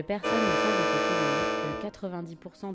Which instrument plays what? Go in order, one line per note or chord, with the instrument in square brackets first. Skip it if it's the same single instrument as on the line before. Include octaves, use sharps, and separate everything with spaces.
[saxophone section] A2 D#4 B4 D5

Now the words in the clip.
personne ne semble se souvenir que 90%